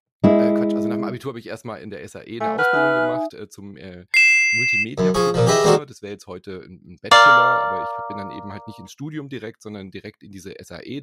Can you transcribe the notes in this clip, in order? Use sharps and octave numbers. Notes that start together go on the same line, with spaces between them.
G#3 E4
A3 G#5
B4 F#5 F6
D#4 E5 G#5
C7 E7
F#2
F3 G#4 C#6
A#2 F3
G4 G#4 B4 D#5 E5
G#3 A#3 C4 D4 F#4 A4
A#4 D5 F5